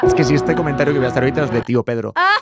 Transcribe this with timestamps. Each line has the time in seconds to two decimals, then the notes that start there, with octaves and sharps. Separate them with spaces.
0.02 B2 F#4
0.22 B1
0.41 B1
0.59 F#3
0.79 B2
0.97 E2
1.17 E2
1.36 F#3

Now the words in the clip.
Es que si este comentario que voy a hacer ahorita es de tío Pedro.